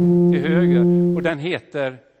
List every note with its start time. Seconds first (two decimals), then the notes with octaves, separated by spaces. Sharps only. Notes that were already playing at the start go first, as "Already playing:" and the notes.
Already playing: F3
0.46 F3